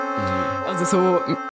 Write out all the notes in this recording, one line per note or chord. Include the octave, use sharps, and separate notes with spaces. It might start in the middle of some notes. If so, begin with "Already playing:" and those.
Already playing: C4 C#4 A4 C5
C#4 A4